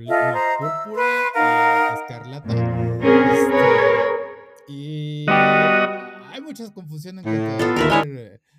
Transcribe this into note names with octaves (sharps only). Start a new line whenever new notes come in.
F4 A4 D#5 E5
C5 D#5 A#5
E5 E6
B4 C6
D#4 A#4 F5 F#5
F2 A#2
C4 C#4 G#4 A#4
G#4 A#4 B4 C#5
G3 B3 F#4 G4 D#5
A2
B3 F4 A4
D#2 A#4 B4 E5
E3 G#3 D4 C#5 D#5